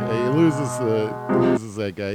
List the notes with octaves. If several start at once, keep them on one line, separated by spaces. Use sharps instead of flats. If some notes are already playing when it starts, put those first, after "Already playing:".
Already playing: B2 G#3
C3 F3 G#3